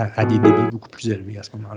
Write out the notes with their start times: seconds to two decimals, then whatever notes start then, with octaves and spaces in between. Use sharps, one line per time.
0.22 B2
0.43 F#3 E4 G#4